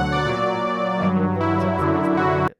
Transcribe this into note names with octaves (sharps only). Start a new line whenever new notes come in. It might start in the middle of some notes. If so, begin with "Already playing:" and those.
Already playing: D2 D3 F#3 F#5
D5
A#2 F#3 D5
G2 F#3
E4
F#2 D3 F#3
F#4